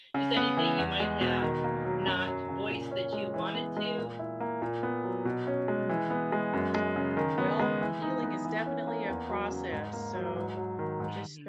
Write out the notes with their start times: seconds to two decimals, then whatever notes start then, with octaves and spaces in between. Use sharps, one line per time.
0.14 C#3
0.36 B3
0.57 E3
0.79 E2
1.00 G#3
1.21 B2
1.42 D#3
1.64 A#3
1.85 F#3
2.06 F#2
2.27 F#3
2.49 C#3
2.70 A#2
2.91 C#4
3.13 G#3
3.34 E3
3.55 B3
3.77 G#3
3.98 A#2
4.19 E4
4.40 A#3
4.62 A#2
4.83 B3
5.04 F#3
5.25 B2
5.47 C#4
5.68 G#3
5.89 E3
6.10 B3
6.32 G#3
6.53 F#2
6.75 G#3
6.96 C#3
7.17 D#3
7.38 B3
7.60 G#3
7.81 E3
8.02 D#4
8.23 B3
8.45 E3
8.66 C#4
8.87 A#3
9.08 E2
9.30 F#3
9.51 C#3
9.72 G#2
9.93 A#3
10.15 F#3
10.36 G#2
10.57 F#3
10.79 D#3
11.00 G#2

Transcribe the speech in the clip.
just anything you might have not voiced that you wanted to? Hmm. Well, healing is definitely a process. So just Mhm.